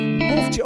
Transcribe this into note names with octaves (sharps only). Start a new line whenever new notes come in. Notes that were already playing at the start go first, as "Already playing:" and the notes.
Already playing: D3 A3
E4
D4
C4 E4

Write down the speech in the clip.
mówcie,